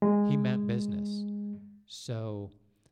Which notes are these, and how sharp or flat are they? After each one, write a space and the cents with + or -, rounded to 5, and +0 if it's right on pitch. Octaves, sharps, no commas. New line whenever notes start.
G#3 -15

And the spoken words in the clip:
he meant business. So